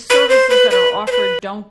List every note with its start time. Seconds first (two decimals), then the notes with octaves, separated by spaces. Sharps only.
0.10 B4
0.30 C5
0.50 B4
0.71 B4
1.07 C5
1.12 B4